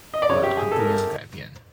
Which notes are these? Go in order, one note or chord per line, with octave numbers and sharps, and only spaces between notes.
D#5
D5
F#2 C#3 F#3 C#5
G4
G#4
A4
A#4
A4